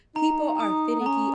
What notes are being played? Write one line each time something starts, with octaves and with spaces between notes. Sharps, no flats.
D#4 A#5
D#4 D#6
B3
C#4 A#5